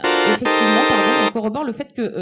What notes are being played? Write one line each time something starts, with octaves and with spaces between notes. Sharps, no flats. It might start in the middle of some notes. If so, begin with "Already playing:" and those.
D4 F4 F#4 A4 A#4 C5
D#4 G4 A4 A#4 C5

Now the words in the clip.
effectivement, pardon, on corrobore le fait qu'on